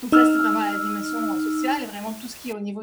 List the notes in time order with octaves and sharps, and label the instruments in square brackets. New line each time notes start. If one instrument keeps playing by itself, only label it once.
[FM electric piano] D#4 E6 F6